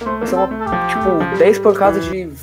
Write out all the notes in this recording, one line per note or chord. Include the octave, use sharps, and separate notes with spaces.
A#3
A3 C5
A#3
C4
A4
A3
A4
G4
F3
A3
G3
F3
G3
E3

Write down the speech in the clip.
Vai ser uma. Tipo, 10 pancadas de